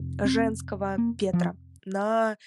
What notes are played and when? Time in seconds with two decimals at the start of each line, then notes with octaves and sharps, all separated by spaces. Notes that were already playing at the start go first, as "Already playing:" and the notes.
Already playing: F2 C3
0.25 C4
0.98 A#3
1.33 F3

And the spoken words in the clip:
женского Петра. На...